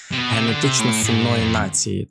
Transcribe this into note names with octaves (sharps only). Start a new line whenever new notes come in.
C3
B2
C3
D3
C3
A2
A2
G#2
F2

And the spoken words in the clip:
Генетично сумної нації.